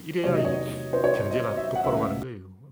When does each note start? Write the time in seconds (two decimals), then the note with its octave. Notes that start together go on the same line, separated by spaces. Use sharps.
0.24 E2 C3 D#3 F#3 A3 C#5
0.34 D#5
0.45 C#5
0.93 C5
1.04 C#5
1.31 D#5
1.57 E5
1.76 F#5
1.84 C#2 C#3 E3 A3 E5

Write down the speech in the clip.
이래야 이 경제가 똑바로 가는 거예요.